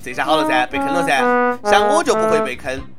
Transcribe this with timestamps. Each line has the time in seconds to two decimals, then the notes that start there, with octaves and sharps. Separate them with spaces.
0.27 D#4
0.73 C#4
1.19 B3
1.65 G#3
2.12 A3